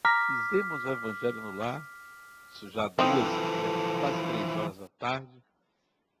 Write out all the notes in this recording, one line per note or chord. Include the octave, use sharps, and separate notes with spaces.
A#5 D6 F6 B6
E3 F3 C4 D#4 A4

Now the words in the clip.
fizemos o evangelho no lar, isso já duas e meia, da, quase três horas da tarde.